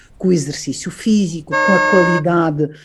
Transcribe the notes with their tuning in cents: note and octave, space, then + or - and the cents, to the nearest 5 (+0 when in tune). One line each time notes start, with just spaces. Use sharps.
D#4 -30 C#5 -35